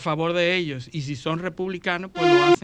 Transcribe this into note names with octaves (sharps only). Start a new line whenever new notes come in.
F4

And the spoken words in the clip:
favor de ellos. Y si son republicanos, pues lo hacen.